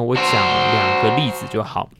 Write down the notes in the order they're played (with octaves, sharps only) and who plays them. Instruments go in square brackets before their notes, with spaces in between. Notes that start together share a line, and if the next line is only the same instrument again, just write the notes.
[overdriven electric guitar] F#4 C5